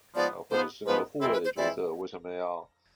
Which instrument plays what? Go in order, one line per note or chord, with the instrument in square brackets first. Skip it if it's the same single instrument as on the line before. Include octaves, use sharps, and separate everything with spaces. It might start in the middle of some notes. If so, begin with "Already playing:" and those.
[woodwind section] G#2 F3 B3 [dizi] D5
[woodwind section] G#2 F3 B3 [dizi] C5
[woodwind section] G#2 F3 B3 [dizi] B4
[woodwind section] F2 E3 G#3 C4 E4 [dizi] A4
[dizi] B4
C5
[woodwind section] F2 E3 G#3 C4 E4 [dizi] D5